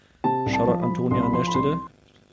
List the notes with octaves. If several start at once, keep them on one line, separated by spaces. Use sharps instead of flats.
C3 A5
C2
A5
F3
B5
F3
C2 C6
B5
F3 C6
B5
C2 C6